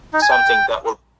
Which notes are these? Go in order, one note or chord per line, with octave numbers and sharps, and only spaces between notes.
D#4
G#5
G5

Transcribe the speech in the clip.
something that will